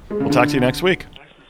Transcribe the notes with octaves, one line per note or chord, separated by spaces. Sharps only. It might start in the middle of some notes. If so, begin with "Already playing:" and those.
G#3
C#3
D3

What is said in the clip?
We'll talk to you next week.